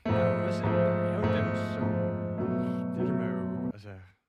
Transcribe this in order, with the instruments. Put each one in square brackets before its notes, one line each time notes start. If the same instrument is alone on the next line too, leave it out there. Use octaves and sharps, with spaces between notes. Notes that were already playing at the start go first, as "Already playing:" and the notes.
[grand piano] G#2 F3 A3
G#2 F3 A3
G#2 F3 A3
G#2 F3 A3
B2 F#3 A3
B2 F#3 A3
B2